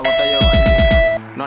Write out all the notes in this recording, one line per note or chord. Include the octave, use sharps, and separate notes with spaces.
E5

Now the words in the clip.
botella de baile. No